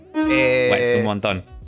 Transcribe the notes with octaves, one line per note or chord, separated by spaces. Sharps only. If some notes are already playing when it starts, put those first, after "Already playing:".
D#4